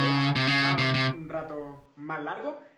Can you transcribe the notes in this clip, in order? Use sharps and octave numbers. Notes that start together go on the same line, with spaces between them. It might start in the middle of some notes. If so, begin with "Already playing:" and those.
Already playing: C#3
C3
C#3
C3
C3